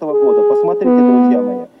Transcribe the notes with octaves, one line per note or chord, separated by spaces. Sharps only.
G#4
B3